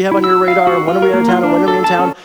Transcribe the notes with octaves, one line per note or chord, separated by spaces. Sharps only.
E4
E6
F5
F#4
F4
A#4
A#3
F4
D4
A4
A5
C#4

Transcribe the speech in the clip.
you have on your radar and when are we out of town and when are we in town?